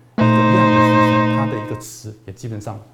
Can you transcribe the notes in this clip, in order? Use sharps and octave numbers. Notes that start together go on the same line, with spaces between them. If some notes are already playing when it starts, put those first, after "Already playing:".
A#2 A3 D#4 C5